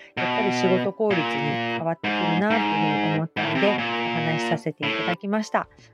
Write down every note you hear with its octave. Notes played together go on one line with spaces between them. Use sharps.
B2
A#2
G#2
G#2
G#2
A2
C3
B2
A#2
A2